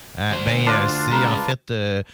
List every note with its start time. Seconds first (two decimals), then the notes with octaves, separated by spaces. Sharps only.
0.31 D2 C5
0.67 D4 F4 C6
1.12 C#3 G#3 A#4 B4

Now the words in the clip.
euh, ben euh, c'est en fait